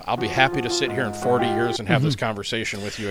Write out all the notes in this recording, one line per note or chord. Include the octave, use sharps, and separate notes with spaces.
F3 F#4
F4
F3 F#4
F4
G#2
G#2 F#4
F4 G4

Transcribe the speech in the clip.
I'll be happy to sit here in 40 years and have this conversation with you